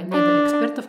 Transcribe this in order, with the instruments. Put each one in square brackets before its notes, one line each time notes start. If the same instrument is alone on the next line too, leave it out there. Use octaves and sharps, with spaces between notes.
[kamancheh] D4